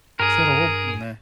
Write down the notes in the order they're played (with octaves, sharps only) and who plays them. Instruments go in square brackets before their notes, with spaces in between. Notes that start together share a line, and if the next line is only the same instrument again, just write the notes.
[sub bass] G2 [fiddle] G#4 [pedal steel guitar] A#4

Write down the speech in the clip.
Ξέρω εγώ, Ναι.